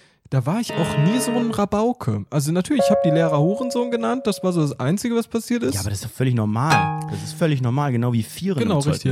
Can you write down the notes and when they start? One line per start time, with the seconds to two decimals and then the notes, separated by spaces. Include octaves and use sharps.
0.69 D3 G#3 A3 D#5 A#5
2.79 C#5 F5
6.70 D#3 G#5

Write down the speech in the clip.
da war ich auch nie so ein Rabauke. Also natürlich, ich habe die Lehrer Hurensohn genannt, das war so das Einzige, was passiert ist. Ja, aber das ist doch völlig normal. Das ist völlig normal, genau wie Vieren Genau, richtig.